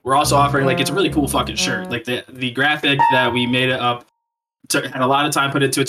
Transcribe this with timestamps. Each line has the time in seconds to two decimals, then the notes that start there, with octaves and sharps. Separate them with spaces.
0.22 C2
0.58 F3
1.07 C#2
1.58 F#3
2.99 A5 A#5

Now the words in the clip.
We're also offering like it's a really cool fucking shirt. Like the the graphic that we made it up took had a lot of time put into it.